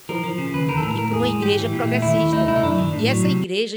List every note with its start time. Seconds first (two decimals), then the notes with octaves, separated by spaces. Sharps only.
0.09 F3 A#4
0.24 F3
0.38 C#3
0.53 D#2 B4
0.69 D#3 A#4
0.77 A4
0.83 A2 A#4
0.98 A2 A#4
1.13 E2 G#4
1.28 G#3
1.42 G#2 G4
1.58 E3
1.72 A#2
1.87 A3
2.02 D#2 E4
2.17 D#2
2.32 A3 D#4
2.47 C2 E4
2.55 D#4
2.63 F#2 D4
2.78 D#3
2.93 A2
3.08 F#3
3.23 C3